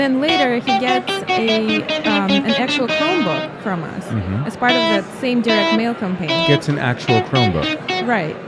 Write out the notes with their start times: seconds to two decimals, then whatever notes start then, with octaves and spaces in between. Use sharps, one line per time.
0.29 F#4
0.69 G4
0.89 F#4
1.10 G4
1.30 F#4
1.49 E4
1.69 D#4
1.90 D#4
2.05 D#4
2.10 D4
2.30 C#4
2.50 C#4
2.69 D4
2.90 D#4
4.70 E4
5.49 E4
6.30 E4
7.09 F#4
7.36 F#4
7.63 D#4
7.90 F#4